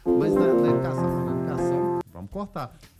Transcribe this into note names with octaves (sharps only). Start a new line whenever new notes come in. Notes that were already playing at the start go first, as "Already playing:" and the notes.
F2 F3
G#2
G2
C4
C3
A#2
C3
F2
C3
F3